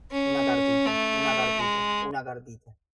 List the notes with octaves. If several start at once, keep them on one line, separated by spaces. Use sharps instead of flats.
C#4
A3
G#3